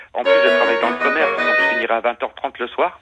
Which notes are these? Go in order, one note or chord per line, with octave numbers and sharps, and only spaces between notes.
F#2 A#4 C#5
E3 B3
F#2
E3 B3
E2 B4 D#5
C#3 F#3 A#3 A#4 C#5
E2 B4 D#5
C#3 F#3 A#3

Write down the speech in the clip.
En plus, je travaille dans le commerce, donc je finirai à 20h30 le soir.